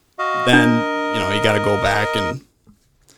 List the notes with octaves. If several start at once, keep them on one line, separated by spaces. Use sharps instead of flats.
F#4 D#5 F5
D4 A#4 D#5